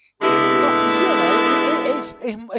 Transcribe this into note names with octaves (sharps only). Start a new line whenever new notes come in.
D3 G#3 B3 E4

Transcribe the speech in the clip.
Eh, no, funciona. Es, es, es,